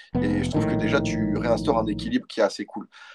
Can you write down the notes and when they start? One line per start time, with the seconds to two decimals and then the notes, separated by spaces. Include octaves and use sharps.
0.15 F1 B3
0.54 A#1 A2 D#3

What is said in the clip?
Et je trouve que déjà, tu réinstaures un équilibre qui est assez cool.